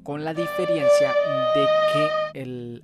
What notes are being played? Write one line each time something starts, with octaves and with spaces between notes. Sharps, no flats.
D5
D5
D#5